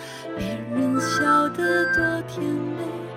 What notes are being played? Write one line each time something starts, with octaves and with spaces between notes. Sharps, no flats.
E4 A4 C5 E5
E5
D5
D5
E4 A4 C5 E6
G6
E6
G6
E6
E4 C5 G6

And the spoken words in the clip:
别人笑得多甜美，